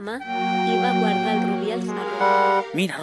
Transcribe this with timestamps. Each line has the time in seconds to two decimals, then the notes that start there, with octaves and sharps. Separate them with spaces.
0.21 F#3 A#3 F#4 G5
1.88 G#3 G4 A#4 F5
2.20 G3 F#5